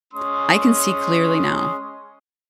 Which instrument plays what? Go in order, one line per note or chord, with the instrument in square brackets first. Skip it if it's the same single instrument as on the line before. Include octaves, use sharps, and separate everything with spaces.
[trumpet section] G#3 C#4 C6 D#6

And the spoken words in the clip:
I can see clearly now.